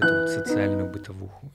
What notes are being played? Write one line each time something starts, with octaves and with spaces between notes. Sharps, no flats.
E3 F#6
B3 D#4